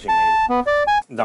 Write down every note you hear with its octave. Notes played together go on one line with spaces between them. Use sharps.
A5
B3
D5
G#5